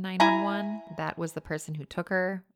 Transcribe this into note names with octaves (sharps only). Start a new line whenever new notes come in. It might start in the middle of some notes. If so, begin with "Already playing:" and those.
E4 G#5 A#5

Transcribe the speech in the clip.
911. That was the person who took her.